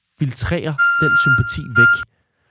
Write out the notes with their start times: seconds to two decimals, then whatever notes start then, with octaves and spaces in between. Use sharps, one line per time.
0.78 F6
1.75 F6